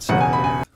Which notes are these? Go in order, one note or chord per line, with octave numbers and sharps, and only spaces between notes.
E1 E2 C#3 F#5
G#5
B5
G#5